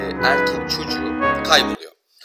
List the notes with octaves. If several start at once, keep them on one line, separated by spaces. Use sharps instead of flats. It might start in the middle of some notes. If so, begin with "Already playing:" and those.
Already playing: C#2 C#3 F#3 D#4
C#2 C#3 F#3 D#4 B4
D#2 D#3 B3
D#2 D#3 B3
C#2 C#3 G#3 D#4 C#5
C#3 G#3 D#4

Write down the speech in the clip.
erkek çocuğu kayboluyor.